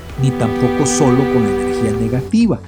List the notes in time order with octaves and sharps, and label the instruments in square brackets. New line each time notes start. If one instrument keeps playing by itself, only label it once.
[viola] B3 G4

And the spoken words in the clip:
ni tampoco solo con la energía negativa.